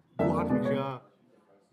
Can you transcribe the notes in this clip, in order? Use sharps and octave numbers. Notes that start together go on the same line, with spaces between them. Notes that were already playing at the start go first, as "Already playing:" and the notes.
F2 D3 G3 A#3 E5
B2 G#3 B3 D5
C#5